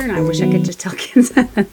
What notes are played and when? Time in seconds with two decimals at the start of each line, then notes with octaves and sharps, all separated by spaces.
0.15 D#3 B4
0.39 F#3 B3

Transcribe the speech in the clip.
and I wish I could just tell kids